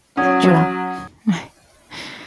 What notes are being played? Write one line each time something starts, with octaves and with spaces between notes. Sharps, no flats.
F#3 C#4 F#5 D#6 G#6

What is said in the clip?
Voilà